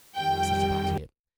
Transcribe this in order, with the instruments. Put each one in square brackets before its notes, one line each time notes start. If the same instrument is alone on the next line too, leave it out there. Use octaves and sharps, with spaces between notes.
[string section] F2 D#3 G3 G5